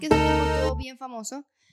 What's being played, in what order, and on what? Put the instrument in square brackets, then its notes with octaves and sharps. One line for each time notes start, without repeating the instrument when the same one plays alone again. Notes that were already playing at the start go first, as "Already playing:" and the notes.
[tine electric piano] D2 [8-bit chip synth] D#4 [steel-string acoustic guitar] A4 [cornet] A#4